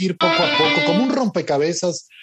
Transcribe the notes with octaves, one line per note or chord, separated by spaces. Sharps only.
E4
F5
D4
B4
D4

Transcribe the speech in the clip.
ir poco a poco, como un rompecabezas